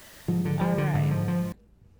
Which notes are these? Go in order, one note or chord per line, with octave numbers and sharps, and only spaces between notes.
G#2 F3
D3
F3
D3
G#2 D3
F3
F3